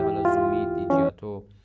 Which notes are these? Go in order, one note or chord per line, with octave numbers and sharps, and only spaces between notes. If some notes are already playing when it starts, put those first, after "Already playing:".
Already playing: E2 E3 E4 G4
F4
E3 C#4